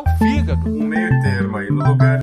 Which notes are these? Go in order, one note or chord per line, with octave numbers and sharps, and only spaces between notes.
E2 G5
A3 A5
E2
E2
A3
A3
A3 G5
C3 A5
G2
G3
G3
D3
E5
C3 G5
C3 E5